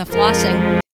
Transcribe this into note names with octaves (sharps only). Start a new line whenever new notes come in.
F2 F3 G#3 A#4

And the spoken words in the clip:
the flossing,